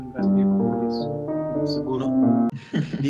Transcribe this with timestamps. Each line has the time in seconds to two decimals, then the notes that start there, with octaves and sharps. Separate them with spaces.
0.19 G2 G3
0.59 A#2 A#3
1.00 D3 D4
1.27 D#3 D#4
1.54 D3 D4
2.02 C3 C4
2.22 A#2 A#3